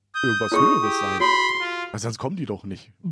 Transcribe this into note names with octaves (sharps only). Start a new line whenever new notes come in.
D#6 G6
D#4 E4 G#4 C#6
G4
F#4 B5 C6
F4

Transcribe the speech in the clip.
irgendwas Höheres sein. Also sonst kommen die doch nicht.